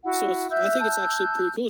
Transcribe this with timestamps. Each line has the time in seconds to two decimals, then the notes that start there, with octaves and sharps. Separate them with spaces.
0.04 E4 F#4 F#5
0.51 E5 E6 F#6 G6
0.80 A5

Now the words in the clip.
So it's I think it's actually pretty cool.